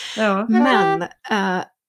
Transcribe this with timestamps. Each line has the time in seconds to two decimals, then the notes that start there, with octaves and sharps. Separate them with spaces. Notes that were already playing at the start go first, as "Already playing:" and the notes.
0.53 F#4
0.60 D4
0.66 D5
0.72 G4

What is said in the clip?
Ja. Men uh,